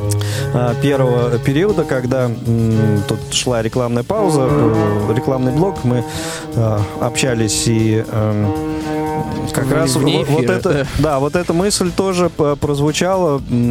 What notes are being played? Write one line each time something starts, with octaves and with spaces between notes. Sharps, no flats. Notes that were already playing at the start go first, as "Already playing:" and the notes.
Already playing: G#2
C#3
D#3
B2
C#3
D#3
D#3
E3
D#3
D#3
D#3
E3
D#3
D#3
D#3
D#3
E3
C#3
B2